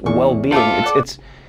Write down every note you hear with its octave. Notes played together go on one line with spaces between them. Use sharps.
E2 C#6
F4 A4 E5 F5 G5 A5 D6
D5 F#5